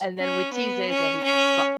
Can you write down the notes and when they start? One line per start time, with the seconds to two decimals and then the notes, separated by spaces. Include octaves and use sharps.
0.19 C#4
0.54 B3
0.90 C#4
1.24 C#4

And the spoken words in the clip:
And then Witiza is Ehika's son.